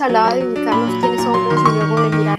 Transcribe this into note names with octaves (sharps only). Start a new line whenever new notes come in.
F#3
F#3
F#3
D4
A#2 B5
F#3
F#3 A#5
A#2
F#3 C6
D#3
C6
D#3 C#6
D#3
D#3 D6
D#3